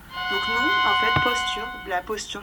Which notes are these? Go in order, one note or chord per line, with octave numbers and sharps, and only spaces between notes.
F#5 C6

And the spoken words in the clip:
Donc nous, en fait, posture, la posture,